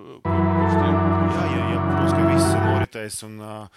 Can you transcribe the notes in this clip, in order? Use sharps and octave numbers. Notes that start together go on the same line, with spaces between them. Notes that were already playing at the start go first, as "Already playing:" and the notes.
F#2 E3 B4
B4
A4
D4
F#2 C#3 E3
F#4
E4
D4
E4
G2 E3 F#4
A4